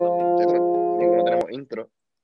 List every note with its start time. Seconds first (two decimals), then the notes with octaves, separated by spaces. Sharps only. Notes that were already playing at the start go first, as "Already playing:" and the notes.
Already playing: F3 G#3
0.20 F5
0.47 G#3
0.74 G#4
1.00 F3